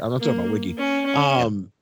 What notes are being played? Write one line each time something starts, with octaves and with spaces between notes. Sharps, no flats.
A#3
C#4
C#4